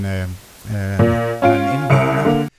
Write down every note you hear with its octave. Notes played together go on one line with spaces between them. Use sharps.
A#2
C#4 F4 D7
C2 C#7 D7
D3 A#3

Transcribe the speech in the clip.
naar een inwoner